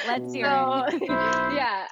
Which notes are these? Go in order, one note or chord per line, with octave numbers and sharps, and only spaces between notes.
B2
B1 E4 C5